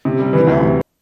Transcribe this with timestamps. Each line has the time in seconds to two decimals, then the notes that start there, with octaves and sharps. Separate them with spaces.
0.05 C3
0.19 G3
0.33 E3
0.47 D2
0.61 C3